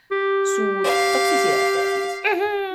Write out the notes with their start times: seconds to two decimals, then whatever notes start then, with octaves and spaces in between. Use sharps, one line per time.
0.11 G4
0.84 F5